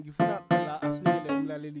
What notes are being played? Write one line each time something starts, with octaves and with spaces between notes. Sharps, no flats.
F3
F3
D3
F3
C#4